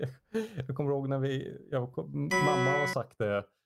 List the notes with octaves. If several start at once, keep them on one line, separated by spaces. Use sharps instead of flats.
F#3 B5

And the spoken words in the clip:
jag kommer ihåg när vi... Jag, mamma har sagt det